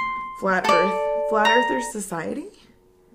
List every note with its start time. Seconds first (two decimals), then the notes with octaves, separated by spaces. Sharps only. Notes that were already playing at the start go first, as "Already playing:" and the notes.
Already playing: C6
0.65 A4 D5
1.45 A#5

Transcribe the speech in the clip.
flat earth flat earthers society